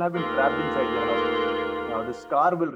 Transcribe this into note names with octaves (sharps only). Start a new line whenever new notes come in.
D#2 A3 A#3 F4 A#4 B4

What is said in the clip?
have been trapped inside their houses. Now the scar will